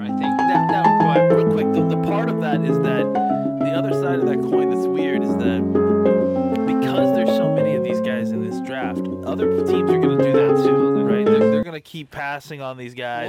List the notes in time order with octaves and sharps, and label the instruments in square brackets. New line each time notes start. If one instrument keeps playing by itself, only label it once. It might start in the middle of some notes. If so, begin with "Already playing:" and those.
Already playing: [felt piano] G#2
C4
C4 G#5
C4 G#5
E3 A5
E3 G#5
G#3 A5
E3 G#5
E3 C5
E3 A4
G#2
C4
E3
C4
E3
A3
A3
E3
C#3 G#4
G#3 G#4
C#4 C5
G#3 F#5
C#3 E5
C#3
C#3 E5
C#3
C#4 G#4
C3
A3 F#4
A3
C#4 F#4
F#3
F#3
C#4
G#3
F#2
F#2
G#3
F#2 G#4
G#3
F#2 C5
F#2
C4
A3
C4
C3
C4 C#5
A3
C4 C#5
D#3
A2 C5
F#3
A2 C5
A2
A2
F#3
C4
C4
F#2
F#2
F#2
F#2
F#2 A4
F#2 G#4
F#4
F#2 G#4
E3 F#4
C#3 G#4
C#3 C5
C#3 A4
C4 G#4
C#3 G#4
C#3
G#3
G#3
A2 A4
A2 C5